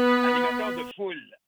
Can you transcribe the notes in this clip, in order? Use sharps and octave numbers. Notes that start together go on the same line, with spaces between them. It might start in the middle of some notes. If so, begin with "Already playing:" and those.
Already playing: B3 B4